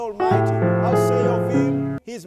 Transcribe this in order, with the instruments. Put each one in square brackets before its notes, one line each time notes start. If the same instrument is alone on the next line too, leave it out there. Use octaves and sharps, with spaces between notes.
[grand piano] F#4
A2 G4
F3
A2 G#4
F3
C#3